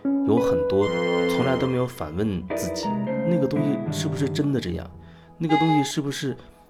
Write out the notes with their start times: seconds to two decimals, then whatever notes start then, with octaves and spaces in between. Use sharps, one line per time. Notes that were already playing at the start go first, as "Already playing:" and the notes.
0.05 C#4
0.37 B4
0.81 F2 C6
2.50 D#4 E4 G#4 A#4 B4 D5
2.83 C2 G#3 A#5
3.07 C#2 C#3 A3 C5
3.56 B2 D3 E3 G#3 E4
3.86 G2 D3 D#3 G3
5.49 G#4